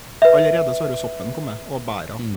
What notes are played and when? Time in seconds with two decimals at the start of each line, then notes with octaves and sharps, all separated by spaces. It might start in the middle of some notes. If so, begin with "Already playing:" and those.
0.22 B4 E5